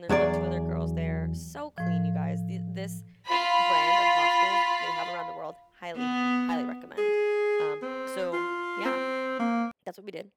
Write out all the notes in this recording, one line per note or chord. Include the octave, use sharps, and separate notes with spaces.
E2 F#3 G#4 D5
A2 F3
F4 B5
B3
G#4
C4
F4
C4
A#3